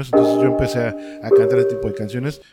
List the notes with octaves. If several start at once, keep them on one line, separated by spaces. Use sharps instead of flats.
D4 G4 A#4 D#5 G5
G4 A#4 C#5